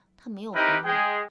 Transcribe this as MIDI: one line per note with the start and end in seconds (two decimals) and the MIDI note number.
0.54 0.77 60
0.54 0.77 63
0.54 0.77 64
0.54 0.77 67
0.54 0.77 70
0.54 0.77 71
0.85 1.22 56
0.85 1.22 68
0.85 1.22 79